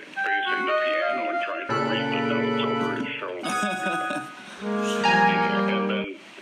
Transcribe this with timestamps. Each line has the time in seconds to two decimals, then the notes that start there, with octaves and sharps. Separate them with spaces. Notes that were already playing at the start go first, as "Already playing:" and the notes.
0.17 G5
0.46 F#4
0.68 D#5
1.02 F5
1.33 F5
1.69 A#2 C#3 A4 B5 F#6 D7
3.43 F#5 D#6 G#6
4.60 G#3 A#3
5.04 F3 G3 G#5 A#5
5.44 G3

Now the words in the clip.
facing the piano and trying to read the notes over his shoulder. you know. and then